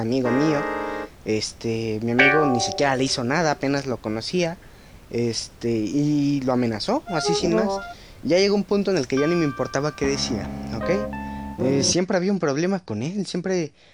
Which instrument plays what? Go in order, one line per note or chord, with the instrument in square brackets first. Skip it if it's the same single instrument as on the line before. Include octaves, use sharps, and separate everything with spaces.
[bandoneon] A3 D4 D#4 G#4 A#4 C5
[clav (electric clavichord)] F#4 G4 C#5 D5 G5
[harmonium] F5
G#4
D2
A3
G3
F5
[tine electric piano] D6 G6
[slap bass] C#2 C3
[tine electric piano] C5 D#5
A5
G#2 F3 F#3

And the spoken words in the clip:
amigo mío. Este, mi amigo ni siquiera le hizo nada, apenas lo conocía. Este, y lo amenazó, así sin más. Ya llegó un punto en el que ya ni me importaba qué decía, ¿ok? Eh, siempre había un problema con él, siempre